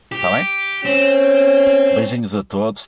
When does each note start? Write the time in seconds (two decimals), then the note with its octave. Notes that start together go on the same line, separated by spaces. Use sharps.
0.12 G4
0.85 C4 C#4